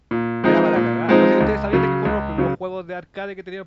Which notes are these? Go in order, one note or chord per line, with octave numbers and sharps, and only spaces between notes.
A#2
F3 G#3 C4 D#4
A#2
F3 G#3 C4 D#4
C#2
C#3 F#3
C#2
C#3 F#3